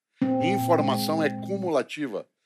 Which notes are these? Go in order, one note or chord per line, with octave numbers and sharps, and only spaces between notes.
A#2 C4
A#2
A#2
G#3
A#2
G#3
A#2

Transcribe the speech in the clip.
Informação é cumulativa,